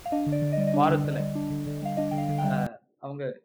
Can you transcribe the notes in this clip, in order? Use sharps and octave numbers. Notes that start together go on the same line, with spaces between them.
F5
D4 D#5
D3
D5
D3
D#5
G3 D5
D#5
D4
D3
D3
G3
D4
D3
D3
G3 F5
D4 D#5
D3 G5
F5
D3
G5
G3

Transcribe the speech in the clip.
வாரத்துல அவங்க